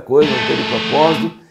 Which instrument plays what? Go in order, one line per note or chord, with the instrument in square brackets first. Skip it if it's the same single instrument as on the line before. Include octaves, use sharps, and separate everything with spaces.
[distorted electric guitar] A3 G#4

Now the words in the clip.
coisa, não entende o propósito,